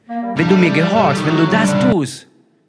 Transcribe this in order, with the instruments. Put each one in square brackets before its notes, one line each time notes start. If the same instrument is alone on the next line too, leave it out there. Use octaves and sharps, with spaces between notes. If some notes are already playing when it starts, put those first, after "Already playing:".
[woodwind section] A#3
G3
[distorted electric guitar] G3 [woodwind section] D4
[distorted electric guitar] A3
G3
A3
G3
D#3
[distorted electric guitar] F#3 [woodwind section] A3
[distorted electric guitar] D3 [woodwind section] G3
[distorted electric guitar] D3
C3